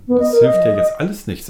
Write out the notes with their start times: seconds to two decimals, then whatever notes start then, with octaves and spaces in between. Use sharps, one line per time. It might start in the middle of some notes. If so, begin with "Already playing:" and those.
0.08 B3
0.20 D#5
0.31 A#4
0.43 D#5